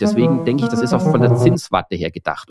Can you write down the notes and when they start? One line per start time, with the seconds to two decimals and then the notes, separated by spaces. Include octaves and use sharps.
0.04 G#3
0.19 E3
0.62 A#3
0.76 A#3
0.91 F#3
1.05 D#3
1.20 B2
1.29 A#2
1.40 B2